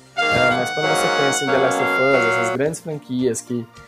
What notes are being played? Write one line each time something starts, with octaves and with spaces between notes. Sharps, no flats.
G#2 D#3 A#3 F5
F#5
G#2 F#3 A#3 C#4
B2 F#3 A#3 C#4
F5
A#2 F#3 A#3